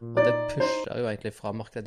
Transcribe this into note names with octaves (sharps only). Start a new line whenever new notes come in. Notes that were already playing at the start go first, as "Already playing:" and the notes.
Already playing: A#2
D#4 D5
D#4 C5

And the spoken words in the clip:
Og det pusher jo egentlig fra markedet.